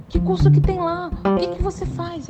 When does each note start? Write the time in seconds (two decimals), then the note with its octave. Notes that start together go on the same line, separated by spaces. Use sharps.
0.15 F3
0.39 D3
0.64 E3
1.12 F3
1.25 G3
1.37 F3
1.60 E3
1.84 C3